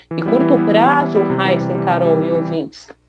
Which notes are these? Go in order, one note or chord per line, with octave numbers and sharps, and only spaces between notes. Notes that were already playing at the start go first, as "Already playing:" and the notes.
E3
G3 B3 E4
E3
G3 B3 E4
E3
G3 B3 E4
E3
G3 B3 E4
C3
E3 G3
C3
E3 G3
C3
E3 G3
C3
E3 G3